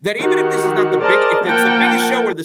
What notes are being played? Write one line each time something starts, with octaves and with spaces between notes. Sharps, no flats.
D#3 F#4 G4
G#4 A#4 C5 D5 D#5 A5
F3 A#3 A#4 F#5 G5 A5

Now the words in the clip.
That even if this is not the big, if it's the biggest show or the